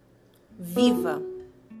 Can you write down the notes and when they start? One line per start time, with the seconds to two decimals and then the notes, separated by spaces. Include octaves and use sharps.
0.76 B3
0.86 A4
0.97 F#4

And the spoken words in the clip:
Viva!